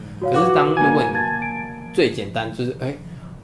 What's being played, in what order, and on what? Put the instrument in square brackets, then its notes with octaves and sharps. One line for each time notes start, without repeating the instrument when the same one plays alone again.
[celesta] F#4 C#5 F5
[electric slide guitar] F#4 [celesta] B4 D6
[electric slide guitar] A#3 G#5
[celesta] A5 G#6 A6
D7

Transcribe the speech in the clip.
可是当如果你最简单就是哎，